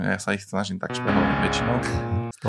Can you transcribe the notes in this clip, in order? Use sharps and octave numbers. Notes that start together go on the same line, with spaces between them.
B2
G#1 C#2 G#3 C#4
A#2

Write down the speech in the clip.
Ja sa ich snažím tak špehovať väčšinou.